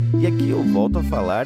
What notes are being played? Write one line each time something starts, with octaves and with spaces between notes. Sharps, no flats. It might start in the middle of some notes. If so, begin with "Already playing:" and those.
Already playing: A#2
E4
C#4
G#3
C#2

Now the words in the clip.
E aqui eu volto a falar